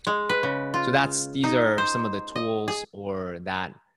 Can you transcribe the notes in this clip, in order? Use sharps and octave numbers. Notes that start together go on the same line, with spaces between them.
G#3
B4
C#3
F4
D#4
C5
D#5
G#4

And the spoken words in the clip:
so that's these are some of the tools or that